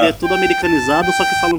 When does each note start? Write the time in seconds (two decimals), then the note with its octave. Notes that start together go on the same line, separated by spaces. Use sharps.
0.24 G5
0.63 A5
1.02 G5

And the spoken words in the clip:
Ah. ele é todo americanizado, só que falam